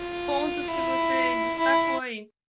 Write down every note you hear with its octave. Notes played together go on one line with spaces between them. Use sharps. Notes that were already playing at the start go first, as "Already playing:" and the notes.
Already playing: F4
E4
E4